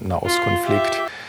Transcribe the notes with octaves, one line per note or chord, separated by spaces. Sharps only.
F4
G4 E5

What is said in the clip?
Nahostkonflikt,